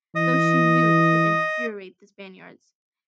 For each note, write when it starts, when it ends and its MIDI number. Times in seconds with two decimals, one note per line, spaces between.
0.15 1.42 52
0.15 1.66 75
0.15 1.66 87